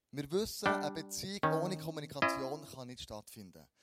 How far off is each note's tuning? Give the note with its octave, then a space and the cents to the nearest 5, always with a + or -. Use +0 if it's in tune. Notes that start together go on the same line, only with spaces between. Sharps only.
G3 +0 D4 +0 G5 -40
D#3 +0 C#4 -15
C#4 -25 E4 +25 D#5 -15